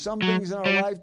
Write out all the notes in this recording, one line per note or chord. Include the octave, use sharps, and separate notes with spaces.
F#3
G3